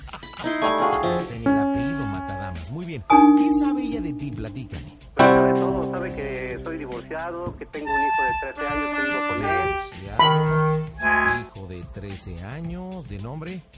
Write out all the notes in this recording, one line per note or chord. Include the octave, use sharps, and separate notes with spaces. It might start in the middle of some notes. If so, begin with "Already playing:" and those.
B5
D#4 E4 C6
G3 A3 G#5
D4 F#4 G#4 F5 G#5
F3 E5
C#4
D4 D#4 G4 A#4 G#5 D#6
C3 G3 C4 E4 F#4 G5
A5
D4
D4
G4
D#3 B5
D2 G#3 G#5